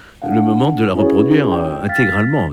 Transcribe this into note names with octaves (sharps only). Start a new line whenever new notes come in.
D4 F5 F#5
C#4 E4 F#4 G#4 B4 C#5
G5
F5 F6 A6 B6